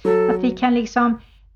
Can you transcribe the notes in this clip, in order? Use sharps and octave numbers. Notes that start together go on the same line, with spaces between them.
F#3 A4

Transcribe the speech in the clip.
Att vi kan liksom,